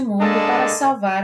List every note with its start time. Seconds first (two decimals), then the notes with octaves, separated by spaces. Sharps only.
0.20 G#3 A#3 D4 A4 D#5 A5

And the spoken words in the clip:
mundo para salvar